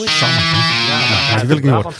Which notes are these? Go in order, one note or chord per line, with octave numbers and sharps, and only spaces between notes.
D#3
E3
E3
E3
A#2
B2
C3
C#3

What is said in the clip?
Guus? Samen zeg. Ja, want ja, hij wil ik niet horen.